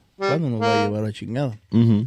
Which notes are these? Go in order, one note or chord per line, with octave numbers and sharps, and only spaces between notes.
G3
A#3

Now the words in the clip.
cuándo nos va a llevar a chingada.